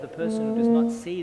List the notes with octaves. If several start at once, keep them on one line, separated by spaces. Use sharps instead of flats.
A3
A#3